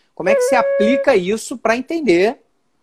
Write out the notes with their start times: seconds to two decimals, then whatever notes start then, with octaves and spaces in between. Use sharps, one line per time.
0.26 C#5
0.37 B4
0.48 C#5